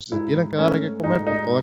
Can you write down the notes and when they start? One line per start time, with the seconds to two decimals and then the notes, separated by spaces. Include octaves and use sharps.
0.12 G#2 E4
0.58 A3 C#4
1.04 G#2 D#4
1.27 D#4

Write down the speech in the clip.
si se quieren quedar aquí a comer, con toda